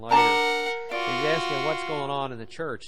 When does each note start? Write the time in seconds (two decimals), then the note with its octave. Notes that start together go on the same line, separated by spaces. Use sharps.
0.11 D4 A#4 F#5 A5 A#5
0.91 F4 F#4 D5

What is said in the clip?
later. He's asking what's going on in the church,